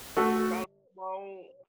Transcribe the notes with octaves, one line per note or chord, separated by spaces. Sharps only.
A3 F#4 A4